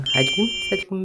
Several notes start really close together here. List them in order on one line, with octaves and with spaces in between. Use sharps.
G7 F7 D7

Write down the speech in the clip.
халигн цалгин